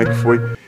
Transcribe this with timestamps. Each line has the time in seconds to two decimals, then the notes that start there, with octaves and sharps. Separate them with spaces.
0.01 A#4
0.06 A#2 C#5
0.26 A#4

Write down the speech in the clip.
é que foi?